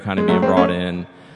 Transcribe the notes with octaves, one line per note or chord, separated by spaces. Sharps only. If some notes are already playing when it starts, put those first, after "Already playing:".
G#3
F#3 A3
G#3 C4
A3 C#4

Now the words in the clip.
kind of being brought in.